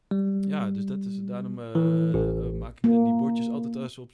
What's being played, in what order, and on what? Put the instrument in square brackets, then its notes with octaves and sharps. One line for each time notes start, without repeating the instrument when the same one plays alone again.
[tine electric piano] G3
E3
A1
[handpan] A#3